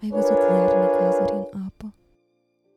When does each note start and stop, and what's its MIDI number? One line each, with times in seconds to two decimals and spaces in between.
0.13 1.50 62
0.13 1.50 65
0.13 1.50 68
0.13 1.50 70
0.13 1.50 71
0.13 1.50 73